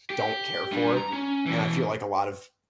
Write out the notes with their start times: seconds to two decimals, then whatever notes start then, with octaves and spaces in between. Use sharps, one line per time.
0.10 G4
0.72 G3 D4
0.97 A#5
1.13 C#4
1.46 B2 E3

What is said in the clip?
don't care for, and I feel like a lot of